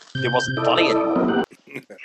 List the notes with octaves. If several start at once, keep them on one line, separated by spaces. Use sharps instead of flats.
C3 G6
E4 A4 D5 D#5
F#3 B3 C4 A#4 D#5
A#3 G4 F#5